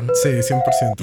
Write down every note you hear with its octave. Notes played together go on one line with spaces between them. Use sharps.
B4
C5
C5
F#5
F5
E5 F#5